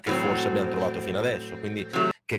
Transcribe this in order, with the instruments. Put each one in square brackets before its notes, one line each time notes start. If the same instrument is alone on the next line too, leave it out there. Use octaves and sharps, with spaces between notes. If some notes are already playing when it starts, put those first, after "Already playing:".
[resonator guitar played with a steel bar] A2 F#3 C4
C3 F#3 A3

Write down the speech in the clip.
che forse abbiamo trovato fino adesso, quindi che